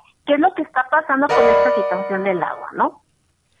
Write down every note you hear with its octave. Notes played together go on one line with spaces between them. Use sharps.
A#4 D5 D#5 F#5 B5